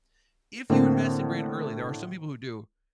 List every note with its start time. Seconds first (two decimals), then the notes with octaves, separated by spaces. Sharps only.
0.70 A2 D3 A#3 C4